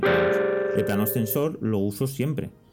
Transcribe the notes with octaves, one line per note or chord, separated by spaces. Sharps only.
G4 G#4 C5 D5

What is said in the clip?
planos. El plano extensor lo uso siempre.